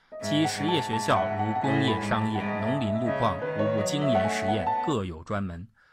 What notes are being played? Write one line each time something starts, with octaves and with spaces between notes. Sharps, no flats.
D#5
G#2 E5
F#5
G#2
A5
G#2 A5
E5
F#5
F#5
F#5
A2 G#5
B5
G#2
A5
G#2 F#5
D#5
E5
E5
E5
C#3 D#5
D#3 B4
C#5
F#3 D#5
E5
A3 F#5
G#5
E5
B3 F#5
A5